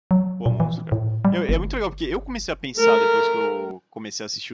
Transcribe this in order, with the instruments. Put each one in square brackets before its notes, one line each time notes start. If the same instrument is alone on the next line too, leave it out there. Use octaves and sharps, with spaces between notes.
[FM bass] F#3
A#2
E3
A2
G3
G1
[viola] A3 A#4